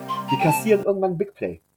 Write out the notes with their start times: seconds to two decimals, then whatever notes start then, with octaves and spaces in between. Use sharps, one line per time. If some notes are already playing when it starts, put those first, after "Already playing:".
Already playing: C3 G3 A#3
0.09 C6
0.28 A#5
0.39 G5
0.47 A5